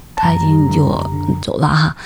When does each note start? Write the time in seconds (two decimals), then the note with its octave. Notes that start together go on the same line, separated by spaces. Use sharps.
0.17 A5
0.23 F#2 A#5
0.46 G3
0.68 D3
0.90 F#2
1.12 D3